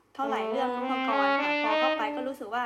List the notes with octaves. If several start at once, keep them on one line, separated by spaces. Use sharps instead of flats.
A3
B3
C4
C#4
D4
D#4
D4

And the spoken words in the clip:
เท่าไหร่เรื่องรุกขกรค่ะ พอเข้าไปก็รู้สึกว่า